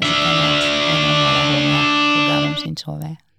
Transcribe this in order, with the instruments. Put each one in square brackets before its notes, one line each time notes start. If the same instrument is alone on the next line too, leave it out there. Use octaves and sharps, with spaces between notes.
[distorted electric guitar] D4 E5